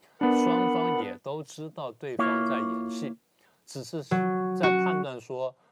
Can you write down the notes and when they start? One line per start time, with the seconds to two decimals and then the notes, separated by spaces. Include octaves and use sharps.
0.21 B3 D4 A#4 F#5 B5
2.19 A#3 E4 F4 C#5
4.11 F#3
4.63 F#4